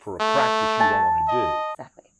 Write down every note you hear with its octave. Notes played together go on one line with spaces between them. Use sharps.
A3
A5
D#5